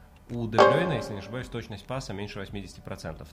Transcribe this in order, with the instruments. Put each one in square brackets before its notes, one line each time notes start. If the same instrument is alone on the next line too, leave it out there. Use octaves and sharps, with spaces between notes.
[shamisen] G3 C#4 C5